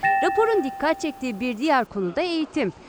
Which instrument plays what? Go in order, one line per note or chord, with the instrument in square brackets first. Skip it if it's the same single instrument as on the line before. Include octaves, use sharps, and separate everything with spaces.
[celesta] G5 A6 A#6 E7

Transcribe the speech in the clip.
Raporun dikkat çektiği bir diğer konu da eğitim.